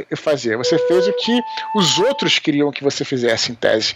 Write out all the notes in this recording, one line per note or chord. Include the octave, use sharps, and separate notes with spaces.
B4
A5